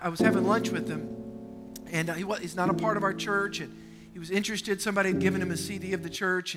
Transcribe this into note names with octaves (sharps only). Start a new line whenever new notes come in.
A#2 F#3 A3 C4 F4
E3 A3 C#4 F4
F#2 C#3 E3 G3